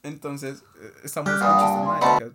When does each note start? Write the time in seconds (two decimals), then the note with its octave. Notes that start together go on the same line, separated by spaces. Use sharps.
1.26 G3 G4 F6 F#6
1.41 G2 A#2 F#5 B5 D#6
1.61 G5 A5
1.83 D5 C6
2.01 D2 B2 A3 E5 A5 B5 C6 C#7